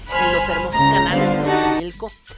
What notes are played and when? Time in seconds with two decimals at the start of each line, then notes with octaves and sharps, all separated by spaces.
0.11 G1 C5 G#5 B5 F6
0.74 C#2 C#3 G#3 A#5
1.12 D3 G3 B3 F4 C5 F5
1.44 D#4 F#4 G4 F#5 A5